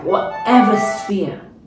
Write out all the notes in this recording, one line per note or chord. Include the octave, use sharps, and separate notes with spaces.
D5 F#5
A5
F#5 G5 D6
E5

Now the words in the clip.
Whatever sphere,